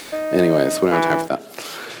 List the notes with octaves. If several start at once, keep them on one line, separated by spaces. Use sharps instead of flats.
D#4
E3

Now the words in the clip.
anyways, we don't have time for that.